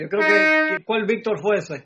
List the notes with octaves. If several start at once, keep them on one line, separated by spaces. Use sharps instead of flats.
D#4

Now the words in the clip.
Yo creo que, ¿cuál Víctor fue ese?